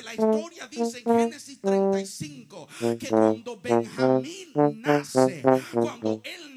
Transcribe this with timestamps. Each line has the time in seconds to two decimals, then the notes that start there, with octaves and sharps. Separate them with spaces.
0.19 A3
0.77 A#3
1.07 A#3
1.65 G3
2.82 A#2
3.11 A2
3.69 A#2
3.99 C3
4.57 D3
4.87 D3
5.16 C3
5.45 C3
5.74 A#2
6.03 A2